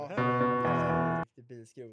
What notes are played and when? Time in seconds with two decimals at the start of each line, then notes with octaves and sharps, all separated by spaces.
0.17 B2
0.41 B2
0.65 E2
0.90 E2